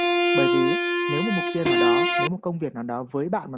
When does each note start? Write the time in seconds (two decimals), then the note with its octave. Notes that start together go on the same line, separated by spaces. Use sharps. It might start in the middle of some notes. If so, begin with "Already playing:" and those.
Already playing: F4
1.66 F4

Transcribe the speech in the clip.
Bởi vì nếu một mục tiêu nào đó nếu một công việc nào đó với bạn mà